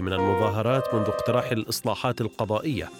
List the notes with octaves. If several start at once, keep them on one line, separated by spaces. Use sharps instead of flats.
B3 F4 A#4
B4 C5 D5 D#5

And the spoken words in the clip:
من المظاهرات منذ اقتراح الإصلاحات القضائية.